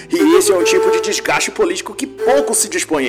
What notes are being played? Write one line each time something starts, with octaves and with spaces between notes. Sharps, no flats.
G4
G#4
G#4
A4
A4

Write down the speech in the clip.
e esse é um tipo de desgaste político que pouco se dispõe